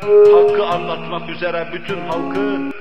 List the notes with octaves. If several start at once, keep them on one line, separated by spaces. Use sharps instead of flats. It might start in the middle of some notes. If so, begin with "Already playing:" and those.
G#3
A#3
A#3
E3
F3
C#4
C#4